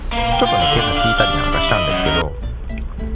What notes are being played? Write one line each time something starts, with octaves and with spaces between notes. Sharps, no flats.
A#3
G5
F4
D3
D4
F5
D4
E4
D#5
F#2
A#4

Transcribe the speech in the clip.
ちょっとね、今朝聞いたりなんかしたんですけど、